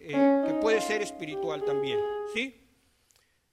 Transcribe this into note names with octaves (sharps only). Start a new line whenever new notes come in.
C#4
D#4
F4
G4
G#4
G#4